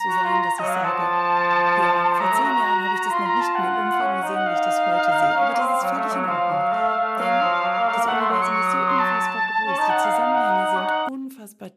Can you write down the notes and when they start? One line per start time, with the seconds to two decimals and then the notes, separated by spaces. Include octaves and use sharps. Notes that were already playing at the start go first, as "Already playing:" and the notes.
Already playing: A#5
0.08 F#4
0.24 F4
0.59 F#3 D#5
0.67 F5
0.75 F#5
0.84 F3 A5
2.12 C6
2.20 F#3 A#5
2.31 A3
2.43 F#4
2.54 F#4
3.10 F4 C6
3.26 A#5
3.40 A5
3.55 F#5
4.00 C#4
4.23 D#4
4.35 F#5
4.46 F5
5.36 C#4
5.54 A#3
5.59 C4
5.82 F#3
5.97 A3
6.12 F#3
6.27 F3 F5
6.50 F#3
6.72 A3
6.94 A3
7.17 F#3 F5
7.40 F3
7.62 F#3
7.78 A#3
7.88 A3
7.93 A#3
8.08 A3 F#5
8.20 C6
8.31 F#3 C6
8.42 C#6
8.53 C#6
8.65 D#6
8.76 D#6
8.88 C6
8.99 A5
9.66 C#4
9.78 D#4
9.89 F#5
10.04 F5
10.20 F5
10.34 F#5
10.76 C#4
10.80 D#4